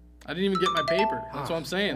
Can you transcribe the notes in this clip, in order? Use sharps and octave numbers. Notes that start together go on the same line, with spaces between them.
E6
D6
D6
E5
A5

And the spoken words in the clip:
I didn't even get my paper. That's what I'm saying.